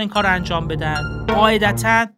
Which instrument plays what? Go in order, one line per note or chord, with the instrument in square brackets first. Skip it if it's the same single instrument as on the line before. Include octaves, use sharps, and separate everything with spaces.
[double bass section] A1 D2 D3 [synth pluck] F6
[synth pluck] F6
A3 A#4
A#2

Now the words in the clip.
این کار رو انجام بدن؟ قاعدتا